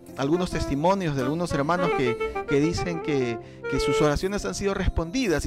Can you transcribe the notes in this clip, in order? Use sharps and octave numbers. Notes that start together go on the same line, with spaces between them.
F4
E4
D4
C#4
C#4
A4
G4
A4
A4
G4
A#4
A4
G4
A4
G4
A4
G4
F4
A#4
A4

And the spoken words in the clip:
algunos testimonios de algunos hermanos que, que dicen que, que, sus oraciones han sido respondidas